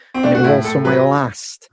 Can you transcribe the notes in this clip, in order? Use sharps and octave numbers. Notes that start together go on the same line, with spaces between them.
C4
A3 D4
F#4
A2 E4
A2 A4
F#3 B4